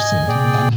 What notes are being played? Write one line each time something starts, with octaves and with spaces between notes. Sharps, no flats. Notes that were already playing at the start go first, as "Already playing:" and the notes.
Already playing: G#2 D#5 G#5
A#2 G#4 D5 G5
C3
A#2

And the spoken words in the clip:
sind, dann